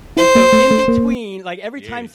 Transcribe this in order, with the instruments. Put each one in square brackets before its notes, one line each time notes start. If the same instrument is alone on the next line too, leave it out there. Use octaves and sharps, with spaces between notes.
[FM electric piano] E4 [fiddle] C5
[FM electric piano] A#3
A3
A3
A#3